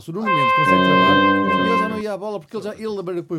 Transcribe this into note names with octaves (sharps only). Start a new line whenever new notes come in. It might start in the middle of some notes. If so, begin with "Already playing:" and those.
C5
F#2 C5
G2
F#2 C5